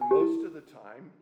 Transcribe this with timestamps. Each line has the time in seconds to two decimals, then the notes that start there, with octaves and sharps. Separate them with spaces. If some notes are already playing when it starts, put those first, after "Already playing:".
0.01 G#5
0.11 G4
0.20 E4